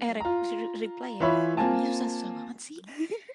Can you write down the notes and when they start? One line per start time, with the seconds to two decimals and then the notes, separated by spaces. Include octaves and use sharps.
0.20 F4 A#5
1.20 E3 F4 C#5 E5 B5
1.57 A#3 C4 F4 G#5 A5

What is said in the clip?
eh rep- re- reply ya namanya susah-susah banget sih